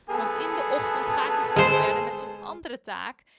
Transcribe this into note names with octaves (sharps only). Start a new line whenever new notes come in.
B3 G#4 A4
G#3 C5